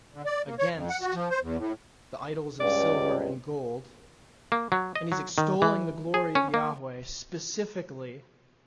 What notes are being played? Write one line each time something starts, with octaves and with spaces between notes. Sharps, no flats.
D3
D5
A#3
C#5
F2
F#5
F#4
F3
C5
E2
A2
C#2 G2 D5
A#3
F#3
D#5
F#3
D#3
E3
G#4
C#4
A#3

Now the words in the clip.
against the idols of silver and gold. And he's extolling the glory of Yahweh specifically